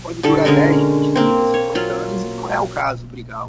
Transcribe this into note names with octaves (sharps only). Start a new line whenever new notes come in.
D3 G3 A4
D3 G#3 C#4 A#4
A#3 C4
C#5
F#3 F4